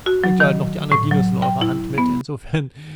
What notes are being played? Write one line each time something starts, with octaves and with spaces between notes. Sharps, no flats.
F#4
F#3
D#3
A2
F#3
G5
E4
B3